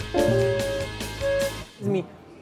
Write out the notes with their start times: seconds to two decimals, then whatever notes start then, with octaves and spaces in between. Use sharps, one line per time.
0.14 A3 D4 F4 C#5
0.28 A#2 G4
1.21 C#5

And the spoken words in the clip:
Powiedz mi,